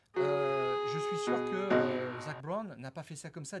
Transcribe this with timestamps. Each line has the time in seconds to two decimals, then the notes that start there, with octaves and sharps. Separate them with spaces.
0.16 F#3 G#4
1.27 B2
1.70 G#1 B2